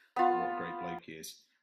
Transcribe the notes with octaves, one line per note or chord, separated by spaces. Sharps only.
B3 F4